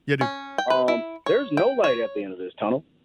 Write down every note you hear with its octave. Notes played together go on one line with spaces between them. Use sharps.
C#4
G5
B4
E4
C#5
G5
C#5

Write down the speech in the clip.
Yeah, dude. Um, there's no light at the end of this tunnel,